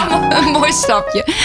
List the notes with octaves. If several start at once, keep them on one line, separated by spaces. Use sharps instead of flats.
F#2 D#3 F#3 G#5
G#5
B5
A#5
B5
C#5
D#5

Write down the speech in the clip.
allemaal een mooi stapje.